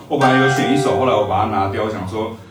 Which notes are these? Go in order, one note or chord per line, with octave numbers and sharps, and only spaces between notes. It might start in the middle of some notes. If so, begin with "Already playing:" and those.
G4 F5 F#5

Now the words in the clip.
我本来有选一首，后来我把它拿掉，我想说